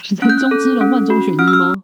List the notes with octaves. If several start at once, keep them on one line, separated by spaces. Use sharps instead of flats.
C#4 F#6
G6
F#6
A4
C#4
F#4
C#4 F6
E6
F6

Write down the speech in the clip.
人中之龙，万中选一吗？